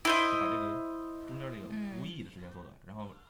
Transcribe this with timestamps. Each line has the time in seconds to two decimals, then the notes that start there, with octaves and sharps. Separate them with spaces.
0.05 E4 C5 D#5